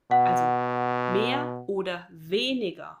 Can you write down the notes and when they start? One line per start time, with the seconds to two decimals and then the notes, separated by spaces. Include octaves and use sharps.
0.11 B2 F#5